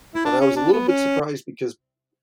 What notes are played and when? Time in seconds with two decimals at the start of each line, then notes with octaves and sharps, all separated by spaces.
0.15 E4
0.25 D4
0.41 C#4
0.57 D4
0.73 B3
0.88 C#4